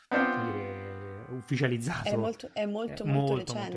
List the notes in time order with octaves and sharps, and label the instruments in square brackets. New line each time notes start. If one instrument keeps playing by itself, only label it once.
[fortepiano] B3 C4 D4 F4 C5